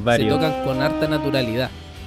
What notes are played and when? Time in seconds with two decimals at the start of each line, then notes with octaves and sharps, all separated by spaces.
0.21 C4
0.76 D#4